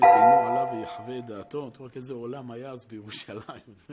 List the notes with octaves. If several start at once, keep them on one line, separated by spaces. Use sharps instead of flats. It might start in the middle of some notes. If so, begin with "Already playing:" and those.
B4 E5 F5 A5